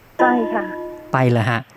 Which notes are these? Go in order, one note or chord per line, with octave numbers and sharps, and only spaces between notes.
D#4 F4 D#5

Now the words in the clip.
ไปค่ะไปเลยฮะ